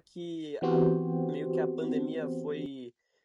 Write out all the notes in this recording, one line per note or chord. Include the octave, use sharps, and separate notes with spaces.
E3 B3 C4 F#4 G4 C5